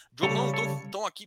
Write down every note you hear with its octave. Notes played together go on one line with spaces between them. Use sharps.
C#3 G3 C#4 A4 C#5
A4 C#5